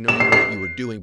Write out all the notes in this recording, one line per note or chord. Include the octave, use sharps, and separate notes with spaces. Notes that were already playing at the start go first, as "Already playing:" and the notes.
E7
C7
C7